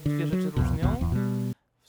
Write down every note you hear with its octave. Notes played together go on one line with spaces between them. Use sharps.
D3
F#3
C2 F2 B2
A1 D#2 B2
D1 E2
B2 G3